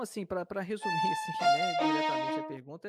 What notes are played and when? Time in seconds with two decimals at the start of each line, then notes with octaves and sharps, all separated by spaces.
0.83 A5
1.40 F5
1.79 D#4